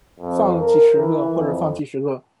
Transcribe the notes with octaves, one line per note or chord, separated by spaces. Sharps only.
F2
A#4
E3
F2